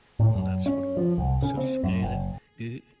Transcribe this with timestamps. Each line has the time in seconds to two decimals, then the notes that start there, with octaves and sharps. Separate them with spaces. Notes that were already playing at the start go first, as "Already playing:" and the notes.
0.19 A2
0.36 F#2
0.66 C#4
0.97 F3
1.18 C2
1.42 C#3
1.57 C4
1.84 F#2
2.03 F#1